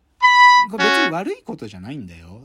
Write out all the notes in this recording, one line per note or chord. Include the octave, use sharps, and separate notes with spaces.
B5
C#4 F#4